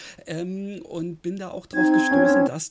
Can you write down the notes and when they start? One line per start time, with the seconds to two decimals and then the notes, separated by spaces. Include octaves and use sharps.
1.74 C4 D#4 G#6
2.11 C#4 D4